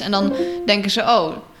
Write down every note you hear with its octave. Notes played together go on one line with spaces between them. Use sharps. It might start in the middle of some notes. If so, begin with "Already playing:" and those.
D5
C#4
C5
F4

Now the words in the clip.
En dan denken ze, oh,